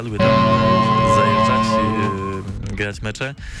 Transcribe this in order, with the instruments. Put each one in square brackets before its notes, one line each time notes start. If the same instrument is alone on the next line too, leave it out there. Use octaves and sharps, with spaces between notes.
[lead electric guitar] A2 [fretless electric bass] C3 F#3 [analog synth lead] C#5 [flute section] C6